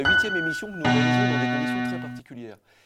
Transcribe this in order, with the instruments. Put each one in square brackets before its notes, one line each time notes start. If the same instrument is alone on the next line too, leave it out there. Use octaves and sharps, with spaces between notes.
[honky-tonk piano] F#6
B2